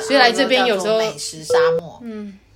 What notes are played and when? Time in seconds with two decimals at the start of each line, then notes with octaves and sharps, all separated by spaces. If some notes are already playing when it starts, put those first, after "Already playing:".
Already playing: A4
1.50 B4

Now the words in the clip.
所以来这边有时候美食沙漠，嗯，